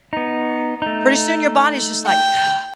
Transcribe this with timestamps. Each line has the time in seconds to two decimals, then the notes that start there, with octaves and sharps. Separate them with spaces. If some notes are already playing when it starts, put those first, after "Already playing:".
0.13 B3 D#4
0.82 A3 D#4
2.06 G5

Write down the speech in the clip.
Pretty soon your body's just like,